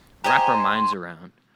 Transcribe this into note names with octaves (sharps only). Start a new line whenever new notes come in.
G4 C5 D#5 G#5 A#5
C6
C6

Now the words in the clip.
wrap our minds around.